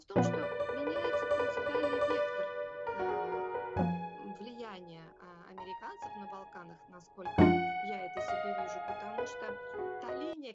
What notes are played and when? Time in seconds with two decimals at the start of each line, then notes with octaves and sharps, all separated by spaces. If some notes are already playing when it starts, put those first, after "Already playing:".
0.16 A#2 F3 B3 B4
0.25 D5
0.33 B4
0.42 D5
0.51 B4
0.60 D5
0.69 B4
0.78 D5
0.87 B4
0.96 D5
1.04 B4
1.13 D5
1.22 B4
1.31 D5
1.39 B4
1.49 D5
1.57 B4
1.66 D5
1.75 B4
1.83 D5
1.93 B4
2.01 D5
2.10 B4
2.87 A#4
2.99 F#4
3.09 G#4
3.32 A#4
3.55 B4
3.76 F#2 F3 A#3 G#5
5.58 A#5
6.02 G#5
7.25 G#5
7.38 F#2 F3 G#3 D4 F4 F#5
8.17 D#5
8.28 F5
8.58 G#5
8.88 G#5
9.18 B4
9.48 B4
9.74 G#4
9.79 F#4
10.08 D#5